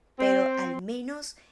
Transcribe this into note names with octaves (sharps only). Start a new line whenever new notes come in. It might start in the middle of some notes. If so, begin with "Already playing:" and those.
C4